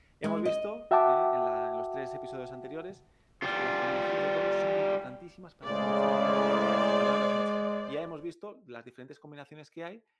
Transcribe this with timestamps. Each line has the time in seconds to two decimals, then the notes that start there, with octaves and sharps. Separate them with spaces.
0.24 G#3
0.45 D#5
0.91 F#4 E5 F#5 G5 A5 D6
3.43 G3 F4
5.64 A2 C#3 G#3 C5 D5